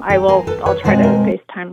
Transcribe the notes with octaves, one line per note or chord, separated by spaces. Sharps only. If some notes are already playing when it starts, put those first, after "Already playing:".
G4 A4
G#4 A#4
A4 B4
B4 C#5
B2 G#3 C4 C5 D5
A#4 C5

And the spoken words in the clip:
I will. I'll try to FaceTime